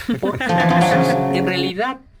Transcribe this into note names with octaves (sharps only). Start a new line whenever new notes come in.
F3
E3
F3
F#3
C#3